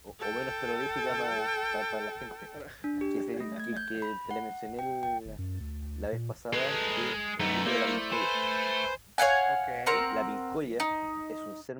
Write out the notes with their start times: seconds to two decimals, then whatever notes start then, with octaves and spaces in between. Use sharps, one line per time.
0.19 A4 G5
2.84 D4
3.01 G4
3.40 A3
3.60 G#6
3.77 G6
4.02 B5
4.31 F#5
4.79 G5
5.03 G5
5.25 G1
5.39 F#2
5.60 D2
6.12 A#2
6.53 G#3 A4 B4
7.40 F#2 A3 B3 D#4 A#5
7.65 A#3 E4 C5 D5
8.12 B4 C5 G#5
9.18 C#5 F5 F#5 G#5
9.86 C4 A#4 F#5
10.80 D#4